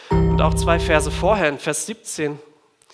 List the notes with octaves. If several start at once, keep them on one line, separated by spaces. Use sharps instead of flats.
G1 C2 G2 E3 G4 A#5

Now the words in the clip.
Und auch zwei Verse vorher, in Vers 17,